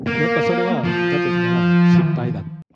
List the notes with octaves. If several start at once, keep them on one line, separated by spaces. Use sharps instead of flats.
A#3
F3